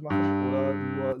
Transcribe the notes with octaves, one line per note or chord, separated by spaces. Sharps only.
G2